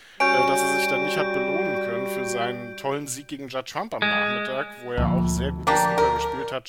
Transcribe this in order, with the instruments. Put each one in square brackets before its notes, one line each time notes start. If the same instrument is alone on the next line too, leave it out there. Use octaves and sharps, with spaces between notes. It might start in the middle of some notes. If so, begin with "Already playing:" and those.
[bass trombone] G3 [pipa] C#4 [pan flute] F#4 [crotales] G6 D7
[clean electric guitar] G#3
[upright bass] D2 [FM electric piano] A#2 D3 F3
[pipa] A#3 D4 G4
A#4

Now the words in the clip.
äh, dass er sich dann nicht hat belohnen können für seinen tollen Sieg gegen Judd Trump am Nachmittag, wo er auch sehr gutes Snooker gespielt hat.